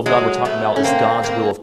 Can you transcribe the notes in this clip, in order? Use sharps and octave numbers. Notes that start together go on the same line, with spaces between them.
F#3 G#3
A3 B3
C#4
A#3 C4
A#3 C4